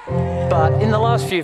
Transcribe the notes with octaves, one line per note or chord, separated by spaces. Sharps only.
F2 C3 F3 C5
G2 D3 F3 D5
C3 F3